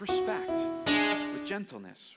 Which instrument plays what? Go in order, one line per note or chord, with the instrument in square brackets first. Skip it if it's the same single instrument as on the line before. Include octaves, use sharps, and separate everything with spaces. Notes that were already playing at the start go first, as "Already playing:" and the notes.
[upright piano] F#4
E4
[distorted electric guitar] G#3 [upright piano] D4